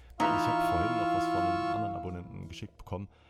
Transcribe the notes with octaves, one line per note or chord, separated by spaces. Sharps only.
E3 D#4 F4 B4 F5 A#5 C#6 E6